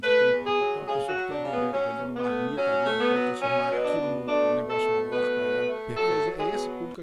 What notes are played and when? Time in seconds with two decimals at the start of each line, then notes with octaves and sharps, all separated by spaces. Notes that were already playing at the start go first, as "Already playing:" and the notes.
0.03 A3 B4
0.31 E2
0.46 G#4
0.60 F#3
0.88 C#3 G#4
1.09 F#4
1.16 F#3
1.30 D4
1.44 C#3
1.52 B3
1.72 F#3 C#4
2.00 E2
2.15 B3
2.29 A3
2.57 F#3 C#4
2.85 A3
2.99 B3
3.13 F#3
3.42 F#3 C#4
3.69 B2
3.83 D4
3.98 B2
4.27 A3 D4
4.54 B2
4.69 A4
4.83 A3
5.11 B2 B4
5.39 A3
5.68 A3
5.95 F#3 A4
6.24 F#3
6.38 G#4
6.52 B2